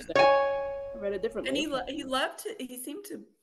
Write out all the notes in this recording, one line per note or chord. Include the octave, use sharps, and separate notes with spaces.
C#5 G#5